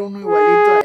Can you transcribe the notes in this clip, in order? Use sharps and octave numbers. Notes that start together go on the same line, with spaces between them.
G#4